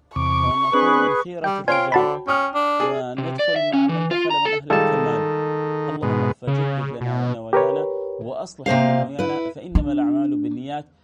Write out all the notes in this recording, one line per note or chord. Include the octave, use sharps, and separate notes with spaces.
E2 C3 C#6 D6
C4 D4 G#4 B4 F#6
G3 G5
F4 C5 C#5 G5 G#5 D7
D3 F#4 A5 B5
C#4 G5 D#6 F6
D4
G#4 D5
C3
D5
E5
C#4
E3
F4
A#5
A4
D#3 G3 G#3 F4 A4 A5
G#2 B2
C#3
B2
G4 A#4 B4 C#5
C3 A#3 C5 F5
E4 B4
D4